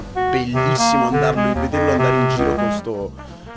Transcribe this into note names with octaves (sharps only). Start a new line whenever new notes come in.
F#4
C3
A#3
D3
G#3
D#2
F2
C3
C#2
G#3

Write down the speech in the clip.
bellissimo andarlo in, vederlo andare in giro con sto.